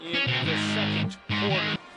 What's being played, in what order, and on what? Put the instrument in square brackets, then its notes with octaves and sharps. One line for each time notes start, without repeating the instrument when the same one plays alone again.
[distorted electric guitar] C#4
B2 C4
G#2 D#3
G#2
D#3 G#3